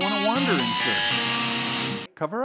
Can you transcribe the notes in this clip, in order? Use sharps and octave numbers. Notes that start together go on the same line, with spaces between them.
C#4
F3
C2 B5
D5 G#5
C2 A#3